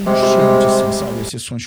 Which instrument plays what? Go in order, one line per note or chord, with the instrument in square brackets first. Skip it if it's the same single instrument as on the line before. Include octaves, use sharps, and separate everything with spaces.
[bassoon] C3 [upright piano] G#3
[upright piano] G3
G#3